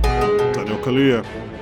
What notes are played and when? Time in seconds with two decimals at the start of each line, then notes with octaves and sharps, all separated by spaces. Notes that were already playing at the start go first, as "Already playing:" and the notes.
0.04 B2 G#4
0.21 G#3
0.39 B2